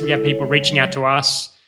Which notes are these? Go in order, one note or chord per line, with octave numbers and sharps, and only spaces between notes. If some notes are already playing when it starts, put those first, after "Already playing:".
Already playing: E4 A4
G#3
C#5
G#3
F#3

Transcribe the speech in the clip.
We have people reaching out to us.